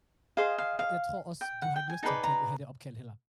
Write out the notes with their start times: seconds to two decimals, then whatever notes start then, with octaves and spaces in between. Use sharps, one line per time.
0.37 G#4 C5 D#5 F5
0.58 F5
0.79 F5
1.41 G5
1.62 F#5
1.76 G5
1.90 G#5
2.03 D#4 G#4 B4 D5 A5
2.24 A#5